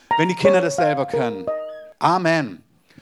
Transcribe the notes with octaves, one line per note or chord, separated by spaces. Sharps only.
A#5
C#5
F5
A#4
D#5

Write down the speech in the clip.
wenn die Kinder das selber können. Amen.